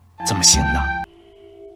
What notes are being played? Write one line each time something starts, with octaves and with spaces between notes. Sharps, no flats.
E2 F3 A5
C#2 G5 A5